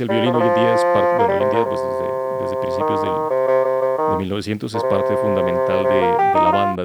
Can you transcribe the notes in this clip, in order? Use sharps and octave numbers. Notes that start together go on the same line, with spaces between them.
G3
F3
D#3
F3
A#3
G3
C3
A#2
C3
D#3
D#3
C3
C3
C3
C3
D#3
A#2
C3
C3
A#3
G4
D#4
D#4
F4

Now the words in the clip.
el violín hoy en día es parte. Bueno, hoy en día, pues desde, desde principios del, de 1900 es parte fundamental de, de, la banda